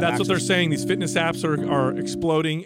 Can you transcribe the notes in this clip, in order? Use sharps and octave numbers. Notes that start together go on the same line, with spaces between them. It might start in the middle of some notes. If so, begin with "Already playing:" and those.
Already playing: B2 G3 D4 F4
B2 G3 D4 F4
F2 C3 G3 D4 F4